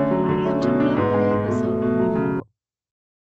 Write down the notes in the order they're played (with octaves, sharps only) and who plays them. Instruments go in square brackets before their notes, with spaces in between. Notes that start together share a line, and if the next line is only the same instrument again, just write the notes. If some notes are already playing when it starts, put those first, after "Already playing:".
Already playing: [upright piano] D3 A3 [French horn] C#4
[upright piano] F#3
D3
[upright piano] A3 [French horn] C#4
[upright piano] B2
D4
[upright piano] G#2 [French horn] B3
[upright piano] G#3
G#2
[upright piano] B2 [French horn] A3
[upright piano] B2
B2
F#3
C#3